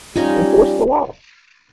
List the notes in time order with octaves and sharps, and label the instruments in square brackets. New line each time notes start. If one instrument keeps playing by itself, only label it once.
[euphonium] G3 [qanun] C#4 D#4 G#5 [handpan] F4